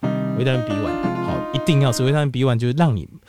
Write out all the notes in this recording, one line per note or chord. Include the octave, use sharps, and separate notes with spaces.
C3 D#3 G3 D4 D#4
D#4
D4
F4
C3 F3 G#3 D4 F4
F4
D#4
D#4
D#4
D#4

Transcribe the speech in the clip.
维他命 B one，好，一定要吃维他命 B one，就是让你